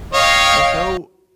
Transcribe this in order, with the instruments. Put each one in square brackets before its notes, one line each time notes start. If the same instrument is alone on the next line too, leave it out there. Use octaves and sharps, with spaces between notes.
[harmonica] C#5 D#5 [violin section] F5 G5